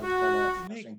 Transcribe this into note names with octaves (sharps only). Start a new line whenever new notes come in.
F#4